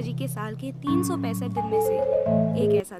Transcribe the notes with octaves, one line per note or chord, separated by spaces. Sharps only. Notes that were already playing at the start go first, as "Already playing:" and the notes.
Already playing: C3 E3
A2 F#3 C#4 C#6
G#5
A4
C5
C#5
D#5
A2 E3 A3 E5
G#4